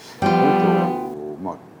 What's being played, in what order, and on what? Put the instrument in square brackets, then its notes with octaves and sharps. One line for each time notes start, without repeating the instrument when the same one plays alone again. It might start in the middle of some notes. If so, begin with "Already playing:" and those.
[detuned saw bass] F3 [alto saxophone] G3 [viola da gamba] B3 [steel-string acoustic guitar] F4 G5